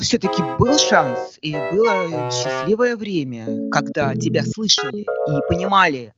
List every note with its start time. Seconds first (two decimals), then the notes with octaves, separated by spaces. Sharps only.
0.25 C4 E4 G#4
0.66 D#2 F#3 F#4 C5
1.53 G2 E5
1.84 A#4 C#6
2.12 B2
2.44 C3
3.47 A3 C#4
4.01 B2 E3 G#3 A3
4.78 G#4 F#5 B5 D#6 F6 G#6
4.93 G#3
5.07 A4 B4 C#5 D#5 F5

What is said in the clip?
все-таки был шанс, и было счастливое время, когда тебя слышали и понимали,